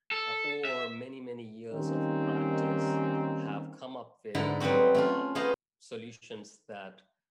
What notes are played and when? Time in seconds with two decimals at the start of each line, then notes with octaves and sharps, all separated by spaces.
0.11 A4
0.65 E5
1.72 D#3 G3 A#3 C4 C#4 D#4
4.35 G#2 D3 E4
4.60 F#3 G3 B3 C4 F#4
4.95 A3 C#4 F4
5.35 A3 B3 G#4 C5 D#5 F5